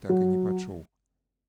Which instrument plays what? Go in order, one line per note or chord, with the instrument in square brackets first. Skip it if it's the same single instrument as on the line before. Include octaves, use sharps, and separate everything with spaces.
[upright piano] F#3